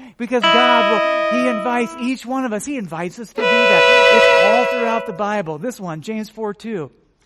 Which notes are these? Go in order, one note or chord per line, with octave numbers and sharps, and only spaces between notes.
E4 D#5
B4 C#5 E5